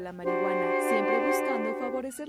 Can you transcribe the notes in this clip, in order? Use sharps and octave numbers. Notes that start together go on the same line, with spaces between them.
D4 F#4 G4 C5